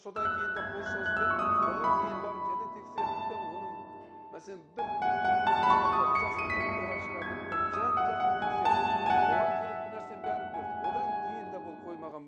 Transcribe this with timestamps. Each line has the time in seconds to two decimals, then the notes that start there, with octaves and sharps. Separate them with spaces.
0.16 E6
0.25 F#6
0.56 G#6
0.80 G#6
0.86 F#6
1.06 F#6
1.17 E6
1.30 C#6
1.39 D#6
1.62 C#6
1.84 B5
2.98 A5
4.79 G#5
5.02 F#5
5.25 F#5
5.47 A5
5.63 B5
5.70 C#6
5.85 C#6
5.93 D#6
6.15 C#7
6.39 D#7
6.50 B6
6.60 C#7
6.91 C#7
7.22 G#6
7.52 E6
7.74 D#6
7.97 F#5
8.20 F#5
8.42 G#5
8.65 A5
9.06 G#5
9.10 F#5
9.32 E5
10.24 F#5
10.54 G#5
10.84 G#5